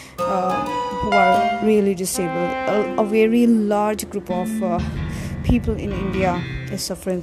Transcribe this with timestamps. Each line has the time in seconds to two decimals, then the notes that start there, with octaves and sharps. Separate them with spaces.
0.18 F3 A5 A#5 D#6
0.49 D#2 D4 G#5
0.66 B3 C#4 B5
1.12 F5
1.32 A3 G4 D#5
2.15 C4
4.30 A3
4.78 D#2 C#3 F3
4.95 F#1 D#2 A2
5.86 A1 A2
6.18 E2 G#2 D#3
6.34 C3